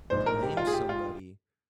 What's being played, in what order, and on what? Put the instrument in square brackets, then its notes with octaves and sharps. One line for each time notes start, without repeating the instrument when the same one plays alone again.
[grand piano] A#1 G#2 F3 C5
A#4
G4
F4
G#4
G4
F4